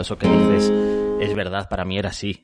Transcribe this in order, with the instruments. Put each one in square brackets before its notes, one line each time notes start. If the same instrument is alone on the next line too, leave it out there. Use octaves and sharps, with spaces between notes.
[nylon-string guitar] G#3 C4 D#4